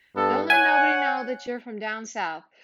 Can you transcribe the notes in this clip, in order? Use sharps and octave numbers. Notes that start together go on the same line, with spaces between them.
G2 B3 A4
C#5 F#5 G#5